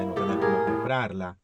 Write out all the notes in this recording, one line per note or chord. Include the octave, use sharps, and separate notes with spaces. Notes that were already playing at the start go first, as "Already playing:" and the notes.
Already playing: A#3 E4
G4 A4
A2
G#4 A#4
A2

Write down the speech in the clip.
y no tener cómo comprarla.